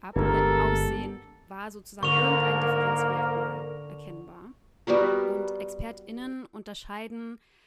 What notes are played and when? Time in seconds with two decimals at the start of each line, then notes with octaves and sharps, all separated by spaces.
0.16 G1 G#3 B3 D4 G4 A4 A#4
2.03 G#2 D3 A#3 A#4 C#6 F7
4.87 G3 B3 F#4 A#4